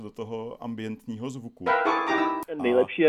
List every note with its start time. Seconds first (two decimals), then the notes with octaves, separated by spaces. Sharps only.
1.66 A#4 B4 E5 F5 G5
1.85 E4 G#4 A4 C5 C#6 D6
2.07 D#4 E4 G4 A#5 D6
2.18 E4 E6